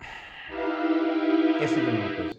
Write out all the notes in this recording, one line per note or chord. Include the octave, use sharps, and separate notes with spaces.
D#4 E4 G4 B4 E5 F5